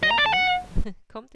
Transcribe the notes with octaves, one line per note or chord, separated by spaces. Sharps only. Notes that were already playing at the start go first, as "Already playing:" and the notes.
D#5
A#5
D5
A5
F#5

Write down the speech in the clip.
Werbung. Kommt